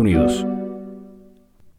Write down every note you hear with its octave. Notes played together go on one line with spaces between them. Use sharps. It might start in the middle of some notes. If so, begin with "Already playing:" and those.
G3 B3 F#4 D5